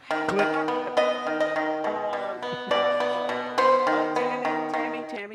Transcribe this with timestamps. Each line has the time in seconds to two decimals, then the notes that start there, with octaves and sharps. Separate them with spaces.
0.11 D#3
0.39 D#3
0.68 B3
0.97 B3 D#5
1.27 D#3
1.40 D#5
1.56 D#3
1.84 B2
2.13 B2
2.43 B3
2.71 B2 D5
3.00 B3
3.29 B2
3.58 B3 C5
3.87 D#3
4.16 B3
4.45 D#3
4.74 D#3